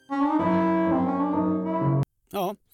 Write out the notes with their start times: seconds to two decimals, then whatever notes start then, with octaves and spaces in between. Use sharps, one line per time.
0.11 C#4
0.21 D4
0.30 D#4
0.39 F#2 E4
0.86 F#2
0.92 C4
1.06 C#4
1.19 D4
1.33 F#2 D#4
1.65 E4
1.81 C#3